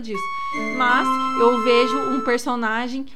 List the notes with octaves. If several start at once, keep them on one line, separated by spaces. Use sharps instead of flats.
C#6
A3 D4 C7
C4 C6 E6
A4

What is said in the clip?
disso. Mas eu vejo um personagem,